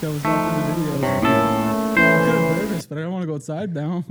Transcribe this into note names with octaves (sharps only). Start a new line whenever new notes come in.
F3 A3 D#4
G2 C3 C#5
A2 A#3 C#4 E4 A4
A3
E3 A3 C#4 E4 C5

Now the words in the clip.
That was not for the video. That was weird. I'm kind of nervous, but I don't want to go outside now.